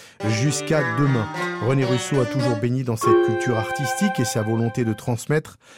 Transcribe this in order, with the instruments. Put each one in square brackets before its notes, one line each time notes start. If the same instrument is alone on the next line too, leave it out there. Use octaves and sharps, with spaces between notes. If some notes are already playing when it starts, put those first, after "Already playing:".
[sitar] G3
D3
E3
D#3
F3
F#3
D4
C#4
[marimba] F4 G#4 C#6 [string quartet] C5 G5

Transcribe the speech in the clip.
jusqu'à demain. René Russo a toujours baigné dans cette culture artistique et sa volonté de transmettre